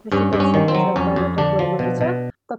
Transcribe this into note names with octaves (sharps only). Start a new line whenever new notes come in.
G2 C#4
G2
C#4
D#3
C4
F#3
F2 C#4
F2
D3 D4
F3
B2
B2